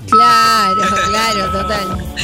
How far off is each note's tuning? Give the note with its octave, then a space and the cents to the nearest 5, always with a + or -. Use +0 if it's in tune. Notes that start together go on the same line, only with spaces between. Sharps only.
E6 -25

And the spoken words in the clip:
Claro, claro, total.